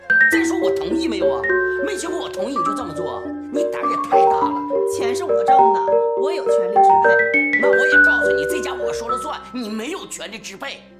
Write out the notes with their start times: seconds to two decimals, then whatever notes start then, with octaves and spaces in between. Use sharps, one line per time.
0.10 G6
0.21 A#6
0.32 E4 B6
0.62 G4 C#5
0.91 E4
1.20 G4 C#5
1.44 A#6
1.49 F#4 G6
1.79 C#5
2.07 F#4
2.37 C#5
2.56 D6
2.66 D4 E6
2.96 F#4 A#4 D5
3.25 D4
3.54 F#4 A#4 D5
3.83 D4 D6
3.98 C#6
4.12 G4 A#4 C#5 G5
4.27 A#5
4.41 D4 B5
4.70 G4 A#4 C#5
5.00 G4
5.29 A#4 D5
5.48 G5
5.59 G4 A#5
5.88 A#4 D5
6.17 G4
6.46 A#4 D5
6.75 G4 G5
6.90 A#5
7.04 A#4 D5 G6
7.19 B6
7.34 D4 C#7
7.53 B6
7.63 G4 B4 D5
7.73 G6
7.92 D4 F#6
8.21 G4 B4 D5
8.50 F#4
8.80 A#4 D5
9.09 F#4 E6